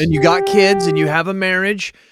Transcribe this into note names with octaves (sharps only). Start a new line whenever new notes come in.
G4